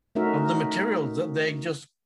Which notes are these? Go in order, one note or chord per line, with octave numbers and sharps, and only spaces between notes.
A3 C#4 D#4 F#4 A#4 E5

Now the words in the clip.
of the materials that they just